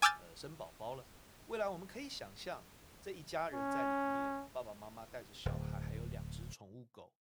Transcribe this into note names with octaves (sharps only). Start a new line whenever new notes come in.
G#5 D6 E6 F6 G6 A6
C#4
D1